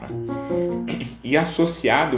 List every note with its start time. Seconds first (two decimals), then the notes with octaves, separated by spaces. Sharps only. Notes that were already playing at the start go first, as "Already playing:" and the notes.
0.09 A#2
0.29 C#4
0.50 F3
0.69 A#3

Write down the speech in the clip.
né? E associado